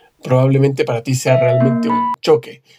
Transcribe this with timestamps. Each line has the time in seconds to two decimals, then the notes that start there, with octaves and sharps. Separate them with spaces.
1.27 E5
1.60 A#3
1.90 B5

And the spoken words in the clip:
probablemente para ti sea realmente un choque.